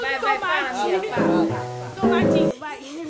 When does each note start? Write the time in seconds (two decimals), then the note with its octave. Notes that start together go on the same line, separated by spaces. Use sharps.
1.16 E3 F3 G3 G#3 C4 D4
1.49 B2
2.03 A#3 F#4 G4 G#5
2.22 D#3 E3 F#3 G#3 C4 D#4